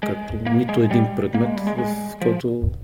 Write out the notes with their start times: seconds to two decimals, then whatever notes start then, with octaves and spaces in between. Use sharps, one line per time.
0.03 G#3
0.46 A#3
0.69 G#3
0.91 G3
1.34 A#3
1.45 G#3
1.56 G3
1.67 G#3
1.78 G#3
2.22 F3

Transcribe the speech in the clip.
както нито един предмет, в който